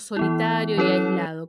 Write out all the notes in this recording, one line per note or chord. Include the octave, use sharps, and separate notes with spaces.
E3 B3 E4
F#3 C#4 E4 A4 C#5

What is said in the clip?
solitario y aislado,